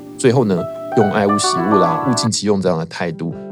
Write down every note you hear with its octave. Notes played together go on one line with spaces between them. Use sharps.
E5
G5
F#5
D5
F#4
E4
D4
E4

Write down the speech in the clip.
最后呢，用爱物惜物啦，物尽其用这样的态度，